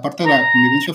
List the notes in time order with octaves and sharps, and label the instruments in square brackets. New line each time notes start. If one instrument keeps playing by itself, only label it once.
[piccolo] A#5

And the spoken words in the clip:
parte de la convivencia